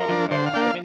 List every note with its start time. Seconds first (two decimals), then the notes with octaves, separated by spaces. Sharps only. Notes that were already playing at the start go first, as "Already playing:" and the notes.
Already playing: A#4
0.09 F3 D4
0.31 D3 C5
0.46 F5
0.53 A#3 D4 G5
0.61 F5